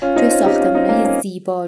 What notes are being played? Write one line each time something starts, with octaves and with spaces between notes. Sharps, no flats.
C#4 F4
C4 D#4
C#4 F4
D#4 G4
C#4 F4
C4 D#4
A#3 C#4
A#3 C#4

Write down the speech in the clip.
توی ساختمونای زیبا